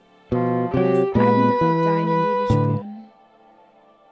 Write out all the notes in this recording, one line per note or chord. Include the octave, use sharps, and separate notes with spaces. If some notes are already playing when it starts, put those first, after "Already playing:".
B2 F3
C3 F#3 G4
A#2 G#3 B3 B4
E3
B4
A2 D3